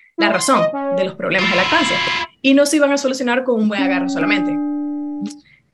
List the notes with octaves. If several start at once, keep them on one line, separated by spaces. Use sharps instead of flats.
E4
C6
D#5
C#4
E4 F4
C#4
D4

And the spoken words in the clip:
la razón de los problemas de lactancia. Y no se iban a solucionar con un buen agarro solamente.